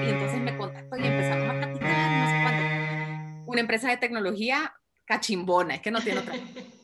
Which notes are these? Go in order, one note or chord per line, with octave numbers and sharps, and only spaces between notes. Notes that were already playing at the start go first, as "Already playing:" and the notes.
Already playing: C#3
C#3
D#3